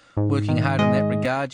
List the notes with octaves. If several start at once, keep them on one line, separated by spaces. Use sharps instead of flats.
G#2
D#3
G#3 D#5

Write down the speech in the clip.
working hard in that regard.